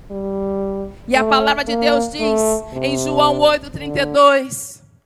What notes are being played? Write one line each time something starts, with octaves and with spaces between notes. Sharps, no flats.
G3
A3
A#3
A3
C3
D3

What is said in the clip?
E a palavra de Deus diz em João 8,32: